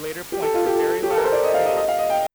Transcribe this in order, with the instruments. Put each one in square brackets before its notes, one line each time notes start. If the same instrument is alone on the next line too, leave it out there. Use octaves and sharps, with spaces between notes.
[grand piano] G4
A4
F4
G4
A4
G4
A4
A#4
C5
D5
D#5
F5
D#5
D#5
F5
D#5
G5